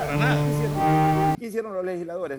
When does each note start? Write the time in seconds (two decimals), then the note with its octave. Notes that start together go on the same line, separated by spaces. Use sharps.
0.12 D3
0.77 D#3 G4